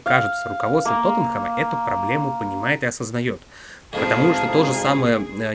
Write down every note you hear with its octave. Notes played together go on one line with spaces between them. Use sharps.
F5
A#3
G#1 F2 A2 D#3 F3 G#4